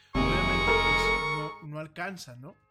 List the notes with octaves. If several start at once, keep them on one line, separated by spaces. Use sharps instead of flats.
F1 D#2 C3 G#3 A#5 C#6
A4 A#4